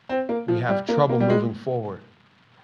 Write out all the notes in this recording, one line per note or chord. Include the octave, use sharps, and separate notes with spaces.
C4
A#3
F3
G3
A#3
A#3
G3
G#3